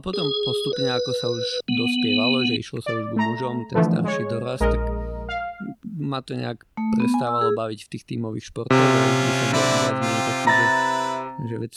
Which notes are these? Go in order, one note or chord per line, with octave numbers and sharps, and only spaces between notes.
G#4
B4
B3
D5
A3 A#5
D3 E3 F3 A3 B3
G#3 C#5
A#1 G#3 A#4 D#5
F5
A3
B3
G#5
E6
G#4
C3 C#4 F4
D3 C4 E4 D5
F4 G4
E4 B4 A#5 A6